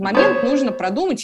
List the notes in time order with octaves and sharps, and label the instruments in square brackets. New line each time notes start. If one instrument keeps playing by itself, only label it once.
[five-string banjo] B3 C5 C#5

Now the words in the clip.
момент нужно продумать